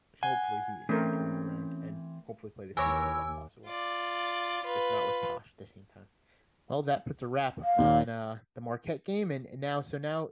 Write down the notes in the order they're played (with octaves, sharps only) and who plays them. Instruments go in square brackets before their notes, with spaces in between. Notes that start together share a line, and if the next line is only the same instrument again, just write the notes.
[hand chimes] F#5 [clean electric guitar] G#5
[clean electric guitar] E3 C4 [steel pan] A3 A#4 [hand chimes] C#4
[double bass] D#2 [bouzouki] E3 A#4 C#5 [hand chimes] G#5 D6 [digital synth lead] E6
[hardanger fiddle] F4 D5
F4 B4
[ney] F5
[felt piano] D#2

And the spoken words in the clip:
So hopefully he can turn it around and hopefully play this week if that's possible just not with Posh at the same time. Well, that puts a wrap on uh, the Marquette game, and, and, now so now